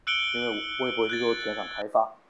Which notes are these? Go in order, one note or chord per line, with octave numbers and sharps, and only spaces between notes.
E6 F#6 C#7 D7 F#7 G7
F#6 G#6 A6